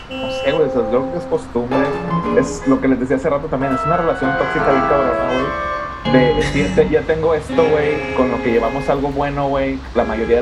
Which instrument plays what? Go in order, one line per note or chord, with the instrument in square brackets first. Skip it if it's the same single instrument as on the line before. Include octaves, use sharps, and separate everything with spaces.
[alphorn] C4
[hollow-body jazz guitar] G#4 A4 D5 F5 G#5 A5
C#3 F3
E3 C6
B2 A#3 D4 G#4
[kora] A#3 [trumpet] E5
[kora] C#5 [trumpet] F#5
[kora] F3 F4 C5
[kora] C#3 A3 A#4 [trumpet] E4 [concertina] G4 F6
[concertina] C#5 E5
C5 D5 C#6
[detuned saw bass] D3 [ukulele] D4 C5 [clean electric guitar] G#4
[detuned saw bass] G1
[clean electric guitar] F#3
[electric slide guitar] C4 C#4 G#4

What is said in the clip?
no sé, güey. O sea, yo creo que es costumbre. Es lo que les decía hace rato también. Es una relación tóxica bien cabrona, güey. De, ya, ya tengo esto, güey, con lo que llevamos algo bueno, güey, la mayoría de